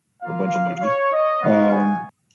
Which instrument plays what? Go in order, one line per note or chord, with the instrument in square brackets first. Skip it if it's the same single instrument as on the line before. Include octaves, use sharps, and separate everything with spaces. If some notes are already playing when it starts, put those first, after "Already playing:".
[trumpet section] A#3 F4 F5
C#5
D#5
B3 F#4 F5
G#5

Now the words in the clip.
a bunch of niggas, um,